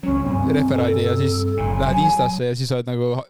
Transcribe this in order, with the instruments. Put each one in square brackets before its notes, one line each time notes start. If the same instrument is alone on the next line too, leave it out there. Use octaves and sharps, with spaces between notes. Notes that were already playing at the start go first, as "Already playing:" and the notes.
[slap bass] C#2 F#3 [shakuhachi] C#4
[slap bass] G2 C3 C4 [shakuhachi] G#5
[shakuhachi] A4
[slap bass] F#1 A2 [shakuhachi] G#5
[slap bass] F#3 [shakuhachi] G#5